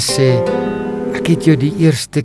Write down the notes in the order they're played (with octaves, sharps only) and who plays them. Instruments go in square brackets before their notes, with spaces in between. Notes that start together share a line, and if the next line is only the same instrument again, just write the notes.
[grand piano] G3 [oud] C4
[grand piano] F3
[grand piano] G#2 [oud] B3
[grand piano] G#2
G#2
C3